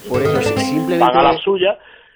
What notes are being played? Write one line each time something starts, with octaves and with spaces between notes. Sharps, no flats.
D3
D#3
B3
D4
C4